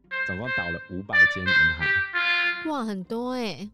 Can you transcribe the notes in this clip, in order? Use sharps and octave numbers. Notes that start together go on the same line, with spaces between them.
C5
C5
D5
C5
G4
F4